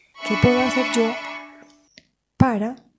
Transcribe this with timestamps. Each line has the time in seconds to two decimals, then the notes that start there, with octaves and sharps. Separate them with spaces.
0.20 D4 E5 G#5 B5 C#6